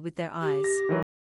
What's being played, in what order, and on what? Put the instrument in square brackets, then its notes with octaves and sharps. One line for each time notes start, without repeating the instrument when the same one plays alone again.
[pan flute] G4
[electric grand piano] A#6
D#3 E3 F#3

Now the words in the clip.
with their eyes.